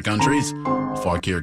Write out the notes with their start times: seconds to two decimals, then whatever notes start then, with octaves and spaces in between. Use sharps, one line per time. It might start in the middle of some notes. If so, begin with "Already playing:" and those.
0.19 D3 A#5
0.65 G#1 C6